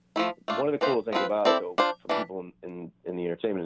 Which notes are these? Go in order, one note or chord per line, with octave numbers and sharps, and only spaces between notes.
F3 A3 E4
A3 D4 F4
E3 B3 F4 C5
F3 C4 F4 B4
C4 E4 A4 D5
D4 F4 C5
E3 G3 D4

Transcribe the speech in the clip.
One of the coolest things about it, though, for people in, in, in the entertainment